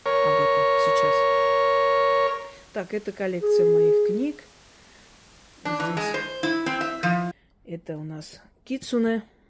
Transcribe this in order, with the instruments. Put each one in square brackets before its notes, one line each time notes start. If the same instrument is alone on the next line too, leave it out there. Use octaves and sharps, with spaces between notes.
[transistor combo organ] A#4 C#5
[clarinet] G#4
[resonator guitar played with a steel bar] D4
E3
G#3
C5
E4
C4
E5
F3